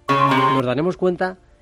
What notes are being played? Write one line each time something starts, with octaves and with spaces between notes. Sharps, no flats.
C#3 C#6
C6
C3 A#5
C6